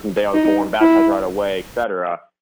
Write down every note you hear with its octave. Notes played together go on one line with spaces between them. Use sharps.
D#4
E4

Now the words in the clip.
from the day I was born, baptized right away, etc.